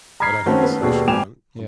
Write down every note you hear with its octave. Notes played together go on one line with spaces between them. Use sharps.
A#5 B5 F6 G#6 B6 C7
D#3 A3 C4 C#4 F#4 A4
B3
D#2 B2 G#4 A4 D5
G#1 G5 G#5 D6 E7 F7